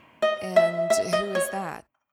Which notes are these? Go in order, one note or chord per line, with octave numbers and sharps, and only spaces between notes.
D#5
E5
E5
D#5
C#5